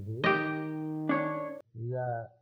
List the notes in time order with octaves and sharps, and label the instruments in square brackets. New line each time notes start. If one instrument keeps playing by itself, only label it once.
[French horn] D#3 [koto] G4 D#5
[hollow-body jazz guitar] D4 C#5